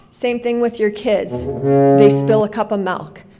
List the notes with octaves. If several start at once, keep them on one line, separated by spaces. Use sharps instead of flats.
B2
E2
C#3
A#2
C#3